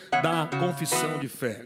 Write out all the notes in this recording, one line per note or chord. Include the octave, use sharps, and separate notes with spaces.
E3 B3 C#5 F#5
E4
C#3 F#4
E3 B3 F#4 B4